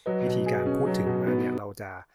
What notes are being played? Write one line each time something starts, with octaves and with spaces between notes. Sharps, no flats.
F#3 B4 D#5
B2
G#4
C#4
F#3
B2
B3 D#4 F#4